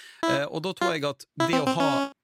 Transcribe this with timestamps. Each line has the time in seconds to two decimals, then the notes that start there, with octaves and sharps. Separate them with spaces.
0.23 E4
0.81 F4
1.40 E4
1.53 C4
1.66 C4
1.80 C#4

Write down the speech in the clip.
Uh, og da tror jeg at det å ha